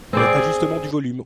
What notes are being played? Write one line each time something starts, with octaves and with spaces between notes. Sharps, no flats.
C4 G#4 C5 D5